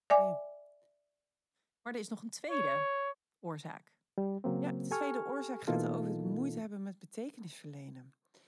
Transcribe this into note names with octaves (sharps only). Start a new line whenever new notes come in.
D5 E5 G#5 D6
C#5
G3
C#3 F#3 A#3 C4
G4 A4 G#5 C#6 F6
B2 E3 A#3 D#4 F4 A4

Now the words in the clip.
Goeie. Maar er is nog een tweede oorzaak. Ja, de tweede oorzaak gaat over het moeite hebben met betekenis verlenen.